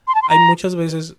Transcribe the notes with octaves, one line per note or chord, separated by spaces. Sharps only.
C6
A5
C6
A#5